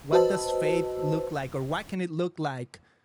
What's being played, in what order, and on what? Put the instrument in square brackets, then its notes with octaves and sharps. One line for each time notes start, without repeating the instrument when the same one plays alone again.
[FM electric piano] F#4 B4 C5 D#5 A5 E6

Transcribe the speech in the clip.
What does faith look like, or what can it look like